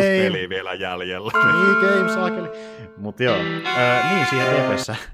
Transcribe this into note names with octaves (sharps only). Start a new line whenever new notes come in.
A3 C6 F6
E3 G3
F4 F#4 F#5
C3 D#5